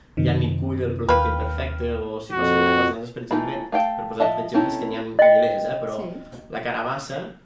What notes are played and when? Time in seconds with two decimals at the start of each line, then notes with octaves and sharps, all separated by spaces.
0.17 F#2 C3 D#3
1.09 D#2 A#3 B4 G5 F6
2.31 F2 F#4
3.31 E3 A3 D#4 F4 B5
3.72 A3 F5 G5 A5
4.20 F3 D#5 E5 A5
4.54 C4 C#4 D#4 E4 A4
5.19 D#5 G5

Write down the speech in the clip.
ja ni cull el producte imperfecte o si passa alguna cosa. Nosaltres, per exemple, per posar d'exemples que n'hi ha milers, eh, però Sí. la carabassa,